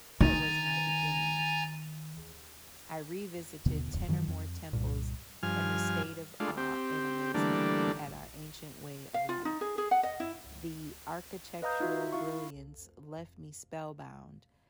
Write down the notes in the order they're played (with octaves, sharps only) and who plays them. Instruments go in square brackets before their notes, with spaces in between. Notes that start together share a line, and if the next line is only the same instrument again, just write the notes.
[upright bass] D#3 [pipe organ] G#5 A#5 A6
[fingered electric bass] D#2 B2 D3 B3
D1 F2
F#2 D#3 E3 F#3
F2
C2 G2 A#2
[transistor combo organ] G2 F3 G#5 F6
G#3 A3 D4 F4
C4 G4
D3 E3 G3 A3 A#3 D4
[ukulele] F5
F4
D#4
G#4
G#4
F#5
D#5
E4
[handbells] B4 D#5 F5 A#5 D#6 G6
D#4 F4 F#4 E5
E4 F5 C#6